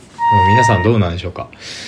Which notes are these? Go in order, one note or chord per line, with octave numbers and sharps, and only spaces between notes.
A#5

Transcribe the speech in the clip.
皆さんどうなんでしょうか。